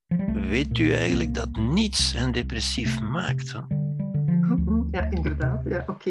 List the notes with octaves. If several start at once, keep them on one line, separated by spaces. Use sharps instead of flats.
F3
G3
C2 A3
A#2
C4
C2 A#3
C2
C2
C2
A#3
C3 A3
C3
D3 G3
G3
D3
F3
D2
D2
C3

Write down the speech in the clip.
weet u eigenlijk dat niets hen depressief maakt. Hè. Ja, inderdaad. Ja, oké.